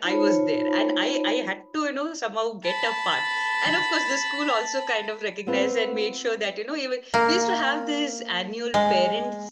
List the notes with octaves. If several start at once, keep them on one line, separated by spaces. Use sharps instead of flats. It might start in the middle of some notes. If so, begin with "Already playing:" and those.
D#4 F4 C5 C#5 A5 B5
A5 B5
B3 C4 F4 B4
A#3
G#3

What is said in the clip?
I was there. And I, I had to, you know, somehow get a part. And of course, the school also kind of recognized and made sure that, you know, even we used to have these annual Parents'